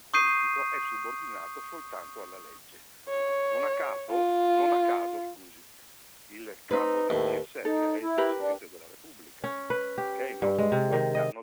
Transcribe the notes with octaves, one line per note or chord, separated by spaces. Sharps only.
C#6 D#6 G6 C7 D#7
C#5
F4
C4 D#4 B4
D#2 A2
D#4 A4
E4
G4 A#4 B4
D4
C#4
B4
G4
G2
G#3
C3
D#3
D#5